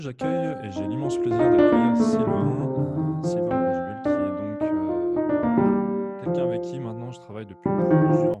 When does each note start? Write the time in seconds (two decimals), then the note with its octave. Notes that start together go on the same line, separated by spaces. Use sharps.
0.21 C4
0.76 D#4
1.04 F4
1.31 F4
1.39 D#4
1.44 F4
1.59 D4
1.72 A#3
2.00 A3
2.13 A3
2.27 G3
2.42 D3
2.60 C3
2.77 D3
2.96 D#3
3.24 F3
3.51 C4
4.05 D4
4.61 D#4
4.89 F4
5.16 D#4
5.29 D4
5.43 A#3
5.58 G3
6.26 F3
7.66 G3
7.78 F3
7.91 D#3
8.02 D#3
8.10 F3